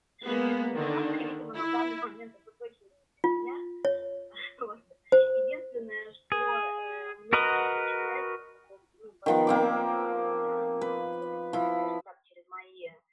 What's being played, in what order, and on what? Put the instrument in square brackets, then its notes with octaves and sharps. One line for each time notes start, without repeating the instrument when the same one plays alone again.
[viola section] G#3 A#3 B3
D3 D#3 D4
E4
[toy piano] F4
C#5
C5
[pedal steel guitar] G#4
F#4 A#4 B4 D#5 F#5
[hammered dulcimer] D#3 F3 B3
A#3 C4 D6
B4
F3 E4